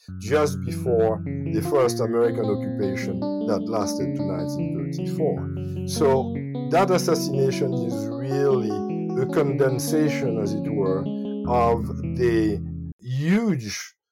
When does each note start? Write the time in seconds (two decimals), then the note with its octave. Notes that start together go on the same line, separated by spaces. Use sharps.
0.08 F#2
0.28 F#2
0.48 F#2
0.67 E3
0.87 F#2
1.07 F#2
1.26 C#3
1.46 E3
1.65 F4
1.85 A#2
2.04 A#2
2.24 C4
2.43 C4
2.64 A#2
2.83 C4
3.02 G3
3.22 D4
3.41 A3
3.61 A3
3.81 D4
4.00 C#3
4.19 D4
4.39 D4
4.59 E3
4.79 C#3
4.99 F#3
5.18 C#3
5.37 F#2
5.57 F#3
5.76 F#3
5.96 A#3
6.16 A#3
6.35 C#3
6.55 B3
6.74 B3
6.94 F#3
7.14 E4
7.34 F#3
7.53 E4
7.72 B3
7.92 C#4
8.12 C#4
8.31 F#4
8.51 G#3
8.70 F#4
8.89 E3
9.09 F#4
9.29 C#4
9.49 D3
9.69 C#4
9.87 A#3
10.07 C#4
10.27 F3
10.47 C#4
10.66 D3
10.86 C#4
11.06 G#3
11.25 G#3
11.45 E2
11.64 C3
11.84 E2
12.03 E3
12.23 E2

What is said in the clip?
just before the first American occupation that lasted to 1934. So that assassination is really a condensation, as it were, of the huge